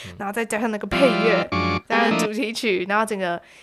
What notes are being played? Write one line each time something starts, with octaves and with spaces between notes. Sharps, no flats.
F3 G3 E4 F4 D5
F#2 F3 G#3 D4 C#6 D6
G#3 A3 B3 G4 G#4
F3 A3 A#3 D4 E4 D#5